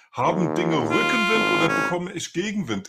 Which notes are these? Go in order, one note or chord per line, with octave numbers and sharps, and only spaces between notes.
D#2
F4
G#1
C#4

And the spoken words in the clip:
Haben Dinge Rückenwind oder bekomme ich Gegenwind?